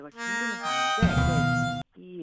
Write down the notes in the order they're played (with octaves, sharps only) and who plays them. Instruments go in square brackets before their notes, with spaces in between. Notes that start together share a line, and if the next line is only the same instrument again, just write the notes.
[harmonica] A#3
D#5 F#5 G5
[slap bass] D#2 F3 [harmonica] F5
[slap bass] B2 D#3 E3